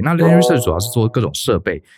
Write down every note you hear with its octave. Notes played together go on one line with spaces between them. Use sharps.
G#2
B2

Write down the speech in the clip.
那 Lam Research 主要是做各种设备，